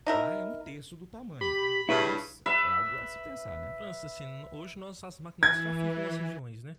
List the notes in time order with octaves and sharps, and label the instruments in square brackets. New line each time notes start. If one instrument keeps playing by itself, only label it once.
[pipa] D#4 E4 A#4
[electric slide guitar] G4 [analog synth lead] B5
[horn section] G2 C#3 [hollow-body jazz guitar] E4 B4 [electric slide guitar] E5
[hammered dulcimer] B4 E5
[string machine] E3 [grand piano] G#6